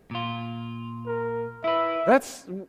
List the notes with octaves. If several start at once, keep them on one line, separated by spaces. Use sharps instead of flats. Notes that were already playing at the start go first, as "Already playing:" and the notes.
A#2 F4
A#4
E4 B4 E5